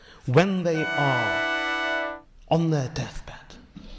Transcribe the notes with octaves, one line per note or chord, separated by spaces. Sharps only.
D4 E4 B4 D5 E5 F#5